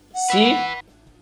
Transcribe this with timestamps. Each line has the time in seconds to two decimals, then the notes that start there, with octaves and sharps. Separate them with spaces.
0.14 F#5
0.30 B4 E5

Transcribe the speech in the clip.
se